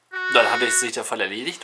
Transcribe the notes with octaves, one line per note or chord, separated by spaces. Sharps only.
F#4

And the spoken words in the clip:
dann hatte sich der Fall erledigt.